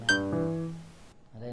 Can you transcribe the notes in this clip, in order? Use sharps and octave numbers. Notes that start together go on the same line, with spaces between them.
G2 G6
E3